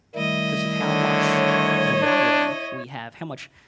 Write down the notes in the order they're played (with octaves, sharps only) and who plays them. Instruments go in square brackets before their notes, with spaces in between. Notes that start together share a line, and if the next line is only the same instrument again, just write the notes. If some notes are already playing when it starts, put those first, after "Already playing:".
[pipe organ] D#3 G3 A3 [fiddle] E4 D#5
[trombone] D3 [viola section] C#5
[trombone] D4